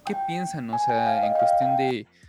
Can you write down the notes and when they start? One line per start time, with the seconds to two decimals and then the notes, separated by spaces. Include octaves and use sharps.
0.07 G5
0.73 G#5
0.89 G5
1.06 F5
1.23 D#5
1.35 G5
1.39 F5
1.62 G5